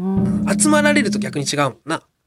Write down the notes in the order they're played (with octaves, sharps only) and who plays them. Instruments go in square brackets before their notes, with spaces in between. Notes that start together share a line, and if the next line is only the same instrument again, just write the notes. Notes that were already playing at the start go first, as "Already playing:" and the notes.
[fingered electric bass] B2 F3 G#3 D4